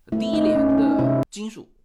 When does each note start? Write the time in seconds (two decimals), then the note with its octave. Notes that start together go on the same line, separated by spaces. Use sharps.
0.12 A3 E4
0.33 D#4
0.55 C#4
0.69 C#4
0.77 D#4
0.99 C3 E4